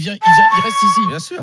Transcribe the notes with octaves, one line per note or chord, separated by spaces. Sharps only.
A5
C#6